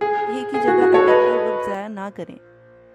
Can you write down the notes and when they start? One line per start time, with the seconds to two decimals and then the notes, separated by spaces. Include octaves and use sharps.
0.01 G#4
0.54 G#4
0.68 F#4
0.81 F#4
0.94 A4 C#5
1.07 B4 D#5